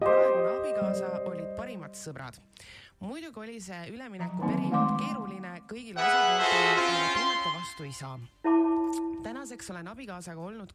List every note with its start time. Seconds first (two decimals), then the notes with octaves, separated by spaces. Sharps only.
0.02 G4 C5 D#5
0.82 G3
4.19 F3 F#3 A#5
4.41 D3 D#3 F#3 A#3 C4 D#4
4.71 D#3 G#3 A3 G5 C6 D6
5.97 B3 G#4 B4 E5 F#5
6.39 F4 F#4 G#4 A4 C5 E5
6.77 C4 C#4 F4
7.16 C6
8.44 E4 C#5 E5 A5 B5 D6